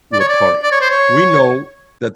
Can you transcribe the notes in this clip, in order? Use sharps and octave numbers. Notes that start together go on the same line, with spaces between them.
D5
C#5
D5
D5
C#5
C5
C#5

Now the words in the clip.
Lepora. We know that